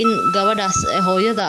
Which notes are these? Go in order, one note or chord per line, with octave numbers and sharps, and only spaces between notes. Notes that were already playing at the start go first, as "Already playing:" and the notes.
E6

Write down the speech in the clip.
in gabadhaas hooyada